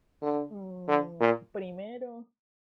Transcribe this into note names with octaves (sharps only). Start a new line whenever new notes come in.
D3
D3
A#2